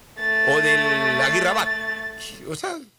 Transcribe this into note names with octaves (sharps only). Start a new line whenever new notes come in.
A3 A6